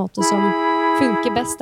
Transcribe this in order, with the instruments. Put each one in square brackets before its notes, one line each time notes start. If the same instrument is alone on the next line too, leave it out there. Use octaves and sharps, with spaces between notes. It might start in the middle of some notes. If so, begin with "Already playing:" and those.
[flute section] E4 G#4 B5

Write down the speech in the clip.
måte som funker best.